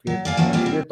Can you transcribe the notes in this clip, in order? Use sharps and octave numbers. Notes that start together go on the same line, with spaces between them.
F#3
D5 F5 G#5
F3 F#3 A#3 C#4 E4
G3 G#3 B3 C4 F4 G4
C4